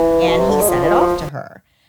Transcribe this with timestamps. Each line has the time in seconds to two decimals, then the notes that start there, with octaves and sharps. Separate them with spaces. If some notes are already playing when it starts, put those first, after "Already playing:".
Already playing: E3
0.28 B2
0.39 C3
0.49 D3
0.61 G#3
0.68 F3
0.83 E3
0.88 F3
1.01 F3